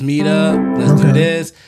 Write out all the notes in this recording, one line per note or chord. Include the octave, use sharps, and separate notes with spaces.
G3
C4 E4 A4
G3